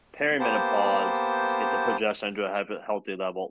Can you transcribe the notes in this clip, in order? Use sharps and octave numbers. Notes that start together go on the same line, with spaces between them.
A#3 B3 G4 C5 A5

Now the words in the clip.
perimenopause. Let's get the progesterone to a healthy level.